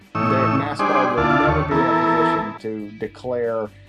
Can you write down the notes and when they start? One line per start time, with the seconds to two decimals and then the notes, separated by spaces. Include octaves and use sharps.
0.15 A2 E3 D#4 C#5 E6
0.79 G3 D4 D#4 G#4 C5 D5
1.17 D2 E4 F4 D5 A5
1.48 D#2 C#5
1.71 E3 B3 E4 A4 A#4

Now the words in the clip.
there NASCAR will never be in a position to declare